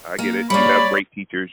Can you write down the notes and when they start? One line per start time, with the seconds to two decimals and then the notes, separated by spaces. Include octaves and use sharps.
0.19 A#3
0.50 G3 A#3 C#5 D5 B5